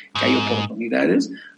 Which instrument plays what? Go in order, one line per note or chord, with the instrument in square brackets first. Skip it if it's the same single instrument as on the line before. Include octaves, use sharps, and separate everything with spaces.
[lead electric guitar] G#2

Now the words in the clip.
que hay oportunidades,